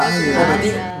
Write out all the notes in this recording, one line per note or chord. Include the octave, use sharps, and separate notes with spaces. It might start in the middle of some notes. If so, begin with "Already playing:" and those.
Already playing: A4 B4
E1 E2 B2 G3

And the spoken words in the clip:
Gua suka Oh berarti aja.